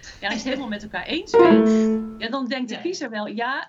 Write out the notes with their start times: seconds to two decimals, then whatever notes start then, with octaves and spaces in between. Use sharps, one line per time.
1.34 A#4
1.39 F4
1.45 E4
1.50 A3